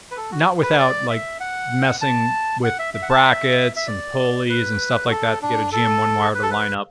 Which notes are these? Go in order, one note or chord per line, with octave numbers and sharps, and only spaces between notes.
B4
A4
F#4
B4
D5
E5
F#5
A5
F#5
E5
E5
F#5
A5
E5
E5
D5
B4
F#4
A4
D4
A4
B4
A4
B4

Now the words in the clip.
not without like messing with the brackets and pulleys and stuff like that to get a GM one wire to line up